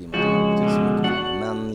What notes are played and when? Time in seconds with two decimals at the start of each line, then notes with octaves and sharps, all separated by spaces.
0.14 F2 C#3 F3 G#3 F#4
0.63 B2 D3
1.04 D4 F#4 F#5